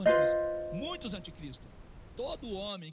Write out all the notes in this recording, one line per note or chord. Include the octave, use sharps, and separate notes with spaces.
F4 B4 C5 D#5